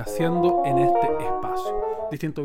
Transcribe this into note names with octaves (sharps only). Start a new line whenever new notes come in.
G#2
B3
F4
C#4
F4
A#4
D#3
F#4
F#4
G#3
A4
A3